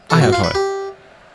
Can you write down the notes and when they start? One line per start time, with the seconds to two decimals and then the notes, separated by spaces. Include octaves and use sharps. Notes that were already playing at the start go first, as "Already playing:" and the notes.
0.10 A4
0.21 F#4
0.33 F4
0.44 B4
0.55 G4